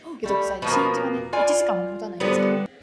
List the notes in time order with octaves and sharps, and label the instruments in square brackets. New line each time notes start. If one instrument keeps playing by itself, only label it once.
[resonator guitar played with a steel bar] G3 A3
[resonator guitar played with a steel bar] B2 F3 A#3 [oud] B4
[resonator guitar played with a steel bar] F4 D5 G#5
[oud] D3 G3 B3